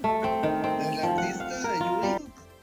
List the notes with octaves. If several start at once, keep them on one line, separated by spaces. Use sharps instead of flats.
A3
C4
D#3
C4
F3
F#5
F5
A#4
F4
G3